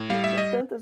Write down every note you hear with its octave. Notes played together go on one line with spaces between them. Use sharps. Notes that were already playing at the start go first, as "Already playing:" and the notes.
Already playing: A2
G3 F5
E5
D#5